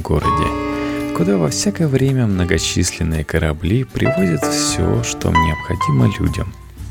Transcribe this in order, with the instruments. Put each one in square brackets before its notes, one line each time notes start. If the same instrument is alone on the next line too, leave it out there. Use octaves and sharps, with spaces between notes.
[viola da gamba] B2 D4 G#4 [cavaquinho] A4 C#5 A#5
[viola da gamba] G4
[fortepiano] E5
D3
B5
C6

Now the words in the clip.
городе, куда во всякое время многочисленные корабли привозят все, что необходимо людям.